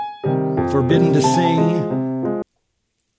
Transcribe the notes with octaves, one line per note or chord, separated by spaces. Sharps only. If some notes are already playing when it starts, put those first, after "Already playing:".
Already playing: G#5
C3 D#3 G3
F2
C3 D#3 G3
C3 A5
G#5
A5
F3 G#3
C3
F3 G#3